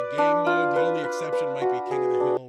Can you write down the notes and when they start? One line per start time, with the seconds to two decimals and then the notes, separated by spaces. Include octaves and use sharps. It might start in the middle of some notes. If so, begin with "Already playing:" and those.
Already playing: B4 D5
0.18 D4
0.46 F4
0.76 B4
1.04 B4
1.33 B4
1.62 F#4
1.91 G#4
2.20 D4